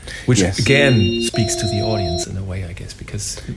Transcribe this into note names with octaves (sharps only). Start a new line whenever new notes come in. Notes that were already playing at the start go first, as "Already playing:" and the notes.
A#3 F4
F4 E5 F5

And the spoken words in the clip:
which yes. again speaks to the audience in a way, I guess, because